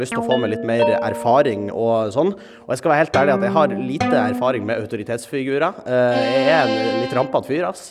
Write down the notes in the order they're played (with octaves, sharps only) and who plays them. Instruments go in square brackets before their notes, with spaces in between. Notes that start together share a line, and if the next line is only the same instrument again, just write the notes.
[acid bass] A#3
[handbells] E5
D5 A#5
[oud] G3
B3
[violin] C4 C5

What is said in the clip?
lyst til å få med litt mer erfaring og sånn. Og jeg skal være helt ærlig at jeg har lite erfaring med autoritetsfigurer. Eh, jeg er en litt rampete fyr, ass.